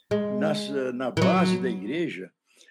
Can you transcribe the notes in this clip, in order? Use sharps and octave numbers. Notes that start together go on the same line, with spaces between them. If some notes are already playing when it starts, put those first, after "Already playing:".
G#3
E3
F#3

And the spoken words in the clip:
nas, na base da igreja,